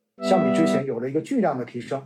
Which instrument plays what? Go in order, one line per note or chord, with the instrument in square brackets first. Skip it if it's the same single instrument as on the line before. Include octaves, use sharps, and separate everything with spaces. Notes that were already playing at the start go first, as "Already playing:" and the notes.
[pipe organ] G3 B3 E5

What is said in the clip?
相比之前有了一个巨量的提升。